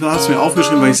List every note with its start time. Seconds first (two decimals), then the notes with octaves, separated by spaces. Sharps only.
0.14 C#3 C#4 A#4 F#5
0.56 D4 G#4
0.76 G#3